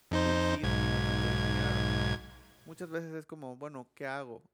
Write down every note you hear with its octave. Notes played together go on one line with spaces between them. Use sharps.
F2 D#4 C5
B1 G#2 G#6